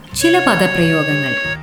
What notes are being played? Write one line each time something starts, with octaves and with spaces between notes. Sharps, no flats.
C#5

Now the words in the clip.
ചില പദപ്രയോഗങ്ങൾ.